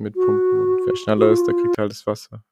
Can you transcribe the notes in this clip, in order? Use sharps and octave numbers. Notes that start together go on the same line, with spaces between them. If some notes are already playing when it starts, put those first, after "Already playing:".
F#4
F#4
F4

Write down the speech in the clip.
mitpumpen. Und wer schneller ist, der kriegt halt das Wasser.